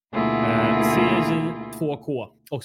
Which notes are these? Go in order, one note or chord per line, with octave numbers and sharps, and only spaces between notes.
D2 B2 A#3 E4 F4 G#4